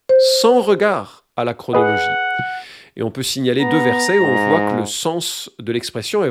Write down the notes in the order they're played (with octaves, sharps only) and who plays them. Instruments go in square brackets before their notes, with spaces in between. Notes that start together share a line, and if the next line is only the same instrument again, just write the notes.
[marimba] C5
[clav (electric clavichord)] G#4 B4 D#5 [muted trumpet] F#5
[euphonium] B3 [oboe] A#5
[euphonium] G#2